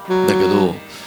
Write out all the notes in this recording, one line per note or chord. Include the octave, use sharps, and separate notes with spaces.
F#3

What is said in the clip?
だけど